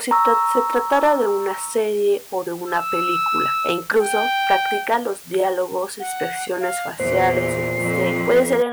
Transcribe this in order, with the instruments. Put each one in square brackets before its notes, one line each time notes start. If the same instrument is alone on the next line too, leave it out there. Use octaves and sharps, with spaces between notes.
[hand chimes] A#5 C#6 E6
[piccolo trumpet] E6
G5
[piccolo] F#5
F5
[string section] E2 [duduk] A#2 [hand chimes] C5 [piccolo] C7
[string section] F2